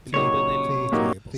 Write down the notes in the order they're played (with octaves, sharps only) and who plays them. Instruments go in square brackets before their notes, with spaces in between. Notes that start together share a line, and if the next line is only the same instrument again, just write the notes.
[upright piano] A#2 F#3 A#3 D#4 G4 [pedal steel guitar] C#5
[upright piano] A#2 F#3 A#3 D#4 G4